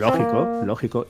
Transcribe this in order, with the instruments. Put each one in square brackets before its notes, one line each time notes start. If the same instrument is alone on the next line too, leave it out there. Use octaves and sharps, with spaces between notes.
[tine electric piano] C4
E3
A#3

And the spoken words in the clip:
Lógico, lógico.